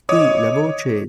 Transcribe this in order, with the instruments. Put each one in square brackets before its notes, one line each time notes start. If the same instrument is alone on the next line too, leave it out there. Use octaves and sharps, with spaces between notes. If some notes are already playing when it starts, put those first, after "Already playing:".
[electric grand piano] C#5 D6 D#6 [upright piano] D#5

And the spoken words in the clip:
Qui la voce